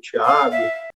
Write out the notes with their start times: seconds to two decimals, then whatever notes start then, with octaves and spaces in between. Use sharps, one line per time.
0.25 F5
0.52 E5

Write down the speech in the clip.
Tiago,